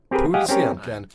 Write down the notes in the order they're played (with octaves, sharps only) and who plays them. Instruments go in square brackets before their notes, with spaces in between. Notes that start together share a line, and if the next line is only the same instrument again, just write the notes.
[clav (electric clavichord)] C4 G4 G#4 A#4 B4
G4 D#5 F5 F#5 G#5
C4 C#4 G4 A#4 C#5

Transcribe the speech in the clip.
puls egentligen.